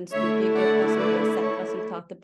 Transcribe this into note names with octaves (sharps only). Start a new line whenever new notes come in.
D3 A3 E4 C#5 E5
D5 F#5
B4 D5
A4 C#5